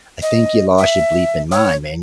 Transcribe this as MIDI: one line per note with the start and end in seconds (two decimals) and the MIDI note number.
0.22 0.65 75
0.78 1.41 76
1.52 1.75 73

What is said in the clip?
I think you lost your bleeping mind, man.